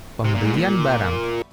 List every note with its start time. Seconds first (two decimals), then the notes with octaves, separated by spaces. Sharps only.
0.25 C3
0.35 A#2
0.44 G#2
0.53 A#2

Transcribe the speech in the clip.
pembelian barang,